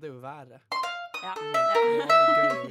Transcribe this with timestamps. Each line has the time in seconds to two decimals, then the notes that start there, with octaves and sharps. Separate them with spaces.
0.72 C6
0.83 F5
1.14 D#6
1.36 A4
1.54 E5
1.75 A#4
2.10 E5
2.50 C#5